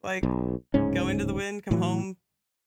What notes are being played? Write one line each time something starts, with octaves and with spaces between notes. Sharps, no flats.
B1
D1 G#2 C#3 C#4
A2 E3 F#3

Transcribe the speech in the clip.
Like, go into the wind, come home.